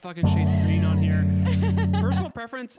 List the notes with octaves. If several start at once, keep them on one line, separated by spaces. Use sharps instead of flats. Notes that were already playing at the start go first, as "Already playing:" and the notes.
F#2 D3 A3